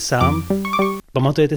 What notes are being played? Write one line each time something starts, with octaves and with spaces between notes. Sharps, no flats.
F2 D6
G3
C#6
D6
G3 C#6